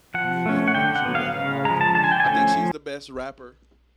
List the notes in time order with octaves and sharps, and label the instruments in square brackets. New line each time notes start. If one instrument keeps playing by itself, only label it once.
[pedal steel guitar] F3 F#5
A3 C#4
F#5
D3 G5
F#5
F#3 B3
F5
C#3 F5
F3 G#3 A#5
A5
D3 A5
G#5
G5
G#5
F3 A3 C#4
F3